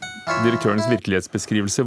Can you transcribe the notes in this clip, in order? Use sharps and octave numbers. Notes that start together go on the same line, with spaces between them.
F#5
E3 F4 C#5 E5
E4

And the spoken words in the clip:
direktørens virkelighetsbeskrivelse.